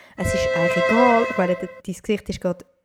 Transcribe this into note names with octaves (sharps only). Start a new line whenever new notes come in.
C5 E5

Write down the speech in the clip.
Es ist eigentlich egal. Ich meine, dein Gesicht ist gerade